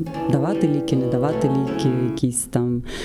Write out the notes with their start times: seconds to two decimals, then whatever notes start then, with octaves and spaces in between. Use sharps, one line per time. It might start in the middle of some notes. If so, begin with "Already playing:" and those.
0.06 C#4
0.14 E3 D4
0.52 G3 C#4
0.91 B2
1.29 F#3 A3 C#4
1.67 C#3 C#4 E4